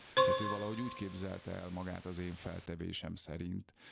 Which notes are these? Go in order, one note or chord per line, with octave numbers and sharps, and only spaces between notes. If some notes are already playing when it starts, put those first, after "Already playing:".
C5 C6 C#6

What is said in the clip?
Tehát ő valahogy úgy képzelte el magát az én feltevésem szerint,